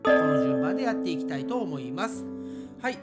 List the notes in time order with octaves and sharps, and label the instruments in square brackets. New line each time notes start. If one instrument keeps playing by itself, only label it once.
[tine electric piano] C4 A4 [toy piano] D5 D#5 D#6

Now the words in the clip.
この順番でやっていきたいと思います。はい。